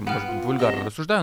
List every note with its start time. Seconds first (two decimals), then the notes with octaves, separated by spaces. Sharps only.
0.07 B3 F#5 G5 F6
0.28 F4
0.59 C3 D#5 A5 A#6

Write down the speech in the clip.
может быть, вульгарно рассуждаю,